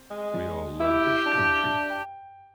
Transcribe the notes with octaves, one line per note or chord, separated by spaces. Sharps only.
G#3
E4 G4
D4